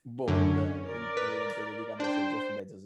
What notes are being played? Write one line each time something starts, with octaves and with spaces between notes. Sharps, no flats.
F#2 D3 C#4
A#4 D5
B4
D4 C5 G5